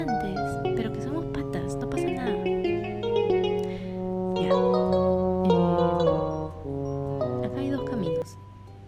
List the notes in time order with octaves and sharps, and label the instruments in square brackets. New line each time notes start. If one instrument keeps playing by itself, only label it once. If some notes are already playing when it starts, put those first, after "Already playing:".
Already playing: [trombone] D#3
[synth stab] F#5
[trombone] C#3 [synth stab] F5
[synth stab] F#4
F4
[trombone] F#3 [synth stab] F#4
[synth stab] G#4
F#4
[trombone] G#3 [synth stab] F4
[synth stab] F#4
A#4
G#4
[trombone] F#3
[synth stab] F#4
G#4
[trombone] F#3
[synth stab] A#4
C#5
B4
D#5
C#5
[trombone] F3 [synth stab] A#4
[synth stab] B4
B4
[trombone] D#3 [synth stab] C#5
[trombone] C#3
[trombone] B2 [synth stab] D#5
[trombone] B2
[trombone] C#3 [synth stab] B4
[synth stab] B4